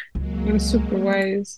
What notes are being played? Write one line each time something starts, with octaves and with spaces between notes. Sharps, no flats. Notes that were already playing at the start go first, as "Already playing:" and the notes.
C#2 F#3 G#3 A#3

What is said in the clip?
I'm super wise.